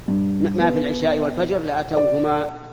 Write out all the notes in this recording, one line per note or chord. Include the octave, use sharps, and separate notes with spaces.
G2
B3
D5